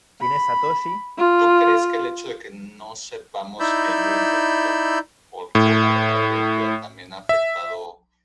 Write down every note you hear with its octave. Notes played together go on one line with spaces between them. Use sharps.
B5
F4
D#4 E4 D5 B5 E6 G6
A2
E5